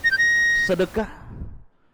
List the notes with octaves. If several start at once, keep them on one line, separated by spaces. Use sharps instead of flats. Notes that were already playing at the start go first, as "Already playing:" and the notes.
A#6
G6
A#6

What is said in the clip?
sedekah